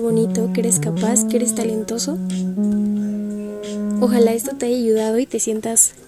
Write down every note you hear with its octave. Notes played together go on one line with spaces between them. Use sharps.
E3
F#3
D3
E3
F#3
G#3
A3
G#3
F#3
G#3
C#4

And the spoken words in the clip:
bonito, que eres capaz, que eres talentoso. Ojalá esto te haya ayudado y te sientas